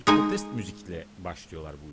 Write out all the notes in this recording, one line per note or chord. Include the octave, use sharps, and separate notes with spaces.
G#3 D#4 G#5